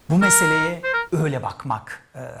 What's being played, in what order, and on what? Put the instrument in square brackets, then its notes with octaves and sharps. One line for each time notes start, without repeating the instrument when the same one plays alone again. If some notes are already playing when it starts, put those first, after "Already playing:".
[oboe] A#4
C5
A#4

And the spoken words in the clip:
bu meseleye öyle bakmak e,